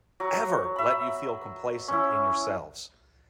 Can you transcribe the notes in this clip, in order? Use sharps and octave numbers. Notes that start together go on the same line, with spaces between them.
F#3
E5 B5
C#4 E4